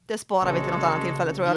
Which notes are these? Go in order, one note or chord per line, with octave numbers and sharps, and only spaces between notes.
A#1 C#3 G#3 C#4 F#4 A4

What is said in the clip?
det sparar vi till något annat tillfälle tror jag,